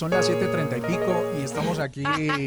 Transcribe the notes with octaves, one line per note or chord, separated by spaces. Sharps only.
A#2 A#3 G#4 C#5
A#4 D#5
G#4 C#5
A#4 D#5
G#4 C#5
D#2 D#3 G#3 A#4